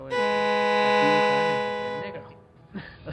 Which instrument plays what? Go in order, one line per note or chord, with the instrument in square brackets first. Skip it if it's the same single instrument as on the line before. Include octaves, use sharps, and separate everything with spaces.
[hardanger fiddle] G#3 B4